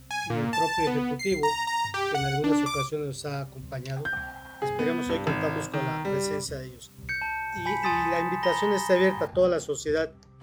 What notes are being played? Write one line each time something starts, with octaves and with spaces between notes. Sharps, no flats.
G#5
A#2
A5
B3
C7
A#5
A#5
G4
F#5
D4
D6
G6
G#4
B3
G2
G#1
D#3
G3
G6 C#7
A5
G#5 B5 B6 C#7 F#7
G#5 C6 D#6 A6 B6 E7
G#5 A#5 B5 A#6 G7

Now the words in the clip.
y el propio Ejecutivo, que en algunas ocasiones nos ha acompañado. Esperemos hoy contamos con la presencia de ellos y, la invitación está abierta a toda la sociedad